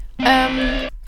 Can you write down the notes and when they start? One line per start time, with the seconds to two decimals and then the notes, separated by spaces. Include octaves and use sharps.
0.20 C4 D#5
0.57 C5 D5